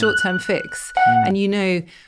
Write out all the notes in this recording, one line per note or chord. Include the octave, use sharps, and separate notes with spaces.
F#6
F#5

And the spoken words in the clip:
short term fix. Mm. And you know,